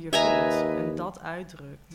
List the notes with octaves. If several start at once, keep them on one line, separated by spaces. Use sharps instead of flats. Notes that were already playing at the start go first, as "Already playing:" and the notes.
D#2 B4 D#5 E5 G#5 A#5